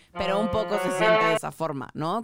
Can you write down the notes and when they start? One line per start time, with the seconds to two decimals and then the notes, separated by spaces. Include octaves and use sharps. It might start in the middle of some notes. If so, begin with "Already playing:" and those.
0.15 F3
0.71 F#3
1.00 A3